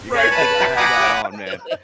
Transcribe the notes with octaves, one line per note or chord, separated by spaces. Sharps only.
C#5 G#5
B4 A5 B5
F#5 G#5 A#5 B5 D6 D#6